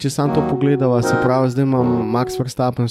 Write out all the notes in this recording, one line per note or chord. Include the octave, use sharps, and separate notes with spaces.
D#2 D#3 F#3 A#3 F#4
A#2 F3 C4 D#4 A#4
F2 D#3 F#3 F#4